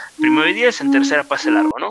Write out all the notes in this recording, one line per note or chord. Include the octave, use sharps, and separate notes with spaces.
D#4
C#4
D#4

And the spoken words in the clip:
primero y diez, en tercera pase largo, ¿no?